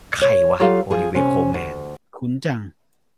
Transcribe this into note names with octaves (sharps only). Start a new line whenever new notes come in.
C#5
F#3 F4 G4 A4 F5
F3 G#4
C3 C#4
D2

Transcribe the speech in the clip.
ใครวะโอลิเวียโคแมนคุ้นจัง